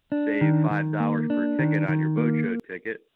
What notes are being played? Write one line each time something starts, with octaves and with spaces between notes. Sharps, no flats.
D4
D#3
D#3
A#3
D4
D#3
D#3
A#3